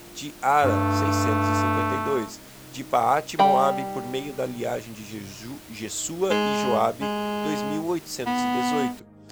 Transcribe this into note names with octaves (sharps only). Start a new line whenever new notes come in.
G2 A3
G3 G5 B5
G#3
G#3
B3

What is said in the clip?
De Ara, 652. De Paate Moabe, por meio da liagem de Jesua e Joabe, 2818.